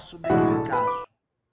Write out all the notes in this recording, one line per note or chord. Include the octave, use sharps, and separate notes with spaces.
E5
B1 A2 E3 G#3 D4 F#4 F#5
A4 A5
B4 B5
D6